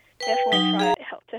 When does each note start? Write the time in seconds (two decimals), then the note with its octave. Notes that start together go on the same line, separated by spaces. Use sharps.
0.20 B4 G5
0.52 F#3 D#4 F#5
0.79 G#4 F5 A#5